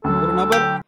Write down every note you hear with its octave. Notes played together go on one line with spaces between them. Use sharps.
D2 F#3 A4
G4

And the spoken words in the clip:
ஒரு நபர்